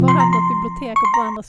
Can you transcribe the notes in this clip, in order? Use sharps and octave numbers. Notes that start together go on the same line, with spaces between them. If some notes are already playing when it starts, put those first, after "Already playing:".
Already playing: C3 F3 C4 F4
C6
A#5
C6
C#6
C6
A#5